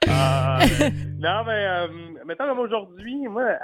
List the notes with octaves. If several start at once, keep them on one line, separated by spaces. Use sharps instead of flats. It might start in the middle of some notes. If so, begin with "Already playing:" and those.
G2 D3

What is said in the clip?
Ah, non, mais euh, mettons comme aujourd'hui, moi,